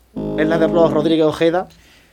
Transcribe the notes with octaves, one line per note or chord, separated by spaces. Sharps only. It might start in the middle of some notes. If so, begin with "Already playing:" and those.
G#1 G#3